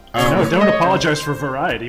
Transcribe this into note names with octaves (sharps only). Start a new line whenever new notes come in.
C#3 C#5
A3
D#5
C#5
C#3 C5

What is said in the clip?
Um, no, don't apologize for variety.